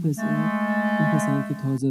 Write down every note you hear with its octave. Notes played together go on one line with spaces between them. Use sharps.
G#3 A3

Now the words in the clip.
پسر اون پسر که تازه